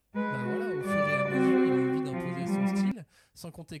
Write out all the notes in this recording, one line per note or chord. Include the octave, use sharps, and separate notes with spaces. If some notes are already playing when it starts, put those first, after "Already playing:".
G#3 B4
F#4
G3 D5
C4 F#4
F3 F4
G3